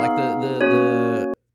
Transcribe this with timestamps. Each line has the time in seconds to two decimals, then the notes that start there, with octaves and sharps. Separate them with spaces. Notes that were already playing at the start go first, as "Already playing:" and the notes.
Already playing: B3 D#4 G#4 F5
0.61 A#3 C#4 F#4 C#5